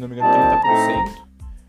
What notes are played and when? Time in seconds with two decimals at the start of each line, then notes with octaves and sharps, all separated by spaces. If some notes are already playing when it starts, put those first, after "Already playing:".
0.19 A#2 G3 C4 D#4 A5
0.63 A2 A3 C4 D#4 A#5